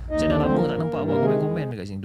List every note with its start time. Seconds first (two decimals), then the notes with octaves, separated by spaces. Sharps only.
0.10 D#2 D#4 D#5
0.29 D3 D4 D5
0.42 C4 C5
0.49 F3
0.55 A#3 A#4
0.68 G2
0.86 G2
1.05 C3 A#3 A#4
1.24 D#3 G#3 G#4
1.43 F2